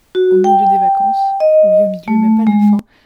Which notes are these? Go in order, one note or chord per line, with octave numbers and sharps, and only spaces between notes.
F#4
G5
D#5
A3
G#3